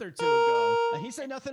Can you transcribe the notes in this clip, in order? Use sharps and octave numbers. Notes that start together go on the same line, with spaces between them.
A#4
A#4